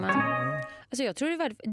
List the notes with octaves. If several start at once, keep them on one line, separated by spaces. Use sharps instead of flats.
C#5
C#4
D#5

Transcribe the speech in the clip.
man. Ja. Alltså jag tror det är.